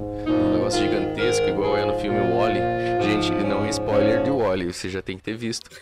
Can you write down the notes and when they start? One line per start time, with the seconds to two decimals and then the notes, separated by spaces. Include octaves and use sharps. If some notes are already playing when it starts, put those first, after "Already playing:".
Already playing: G#2
0.25 A#2 F3 D#4
0.70 G#2 D#3 F4
1.16 G#2 D#3 A#4
1.62 G#2 F3 G#4
2.07 A#2 F3 F4
2.52 A#2 F3
2.98 G#2 F3
3.44 G#2 F3 C#4
3.88 G#2 F3 C#4